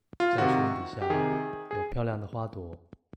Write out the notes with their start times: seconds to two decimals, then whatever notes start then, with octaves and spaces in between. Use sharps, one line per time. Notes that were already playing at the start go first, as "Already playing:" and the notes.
0.20 F4
0.38 C3 D#3 F#4
1.02 G4
1.10 C3 D#3 G#4
1.71 G#4